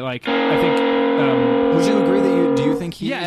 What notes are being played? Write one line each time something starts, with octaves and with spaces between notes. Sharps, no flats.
A#3 C#4